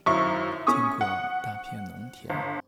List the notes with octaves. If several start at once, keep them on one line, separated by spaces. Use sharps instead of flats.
G#1 F#2 E4 C#6
C#4 C#6 D#6
F#5
G1